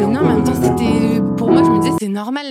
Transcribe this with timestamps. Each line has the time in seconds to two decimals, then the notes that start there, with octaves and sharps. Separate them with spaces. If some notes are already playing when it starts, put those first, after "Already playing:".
Already playing: F#4 G#4 A4
0.20 E1 E2 C3 E3 F#4 G#4
0.63 F#4 G#4
0.84 C2 C3 F3 A3 D4
1.47 A2 E3 G#3 E4 F#4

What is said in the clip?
Non, mais en même temps, c'était. Pour moi, je me disais, c'est normal.